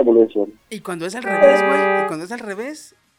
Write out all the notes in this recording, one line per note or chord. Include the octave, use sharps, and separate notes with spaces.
G3 G4 G#4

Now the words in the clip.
Evolution. Y cuando es al revés, güey, y cuando es al revés,